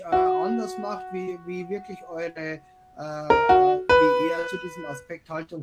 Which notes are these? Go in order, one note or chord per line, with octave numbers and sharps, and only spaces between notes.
F#4
A#4
F#4
B4